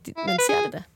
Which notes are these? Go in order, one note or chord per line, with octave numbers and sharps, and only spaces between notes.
E4
F5
B4
G#4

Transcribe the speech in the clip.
man ser det da.